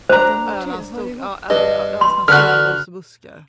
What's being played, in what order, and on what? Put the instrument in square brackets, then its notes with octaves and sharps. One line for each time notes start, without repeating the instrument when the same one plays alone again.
[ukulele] D4 A#5 [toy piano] C5
[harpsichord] G2 [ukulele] D#5
[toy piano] C6
[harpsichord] D3 F#4 [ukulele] B4 [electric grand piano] F6 F#6